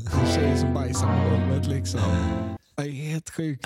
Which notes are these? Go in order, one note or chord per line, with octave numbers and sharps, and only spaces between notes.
F2 B2 G3 B3 E4 G4
G2
F#2 B2 F#3 A#3 D#4
A2 F3 A3 C4 E4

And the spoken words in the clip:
en tjej som bajsar på golvet liksom. Det är helt sjukt.